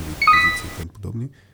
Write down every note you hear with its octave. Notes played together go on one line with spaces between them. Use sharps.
C#7
D#6
B6